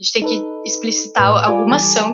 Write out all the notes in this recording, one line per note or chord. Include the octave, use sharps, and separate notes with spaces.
D#4 A4 B4
A2 B4 G5
F4 G4 B4 D5 G#5 D6
E3 G3 A4 G#5 A5 D6